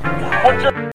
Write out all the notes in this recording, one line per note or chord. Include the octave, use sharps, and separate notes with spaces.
D3 E3 C4 C#4 F4
G4 C#5 D5 G5 G#5 A#5
F#2 A4 B4
D3 A#3